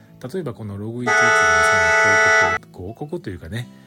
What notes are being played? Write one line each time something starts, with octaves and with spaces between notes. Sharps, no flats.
G#4 A4 E5 F#5